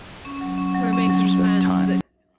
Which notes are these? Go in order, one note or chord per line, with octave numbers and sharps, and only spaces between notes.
C#4
F#3
C#4
F#3
C#4
F#3
C#4